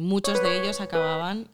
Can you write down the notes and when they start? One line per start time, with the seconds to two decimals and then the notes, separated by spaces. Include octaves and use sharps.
0.24 C#5
0.35 B4
0.45 C#5
0.95 B4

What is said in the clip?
muchos de ellos acababan